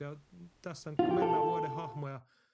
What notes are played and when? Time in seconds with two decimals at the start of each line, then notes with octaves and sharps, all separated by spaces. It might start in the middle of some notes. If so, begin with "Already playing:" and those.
0.99 F4
1.11 G4
1.22 A4